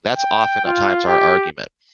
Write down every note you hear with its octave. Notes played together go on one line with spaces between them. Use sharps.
G5
F4
G4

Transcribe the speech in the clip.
That's often at times our argument.